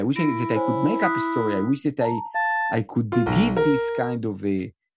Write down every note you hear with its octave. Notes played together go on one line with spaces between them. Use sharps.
E4 A#6 D7
C5 C#5 G#5
D#6 F#6 B6
A5 A#5
F5 A5
F4
B1
A#4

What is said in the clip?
I wish I, that I could make up a story. I wish that I, I could give this kind of a